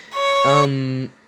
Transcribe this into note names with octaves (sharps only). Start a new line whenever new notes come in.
C#5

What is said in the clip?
Um,